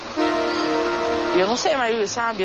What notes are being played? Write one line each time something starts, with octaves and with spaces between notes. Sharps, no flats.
D#4 F4 A#4 E5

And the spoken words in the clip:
Eu não sei mais, sabe?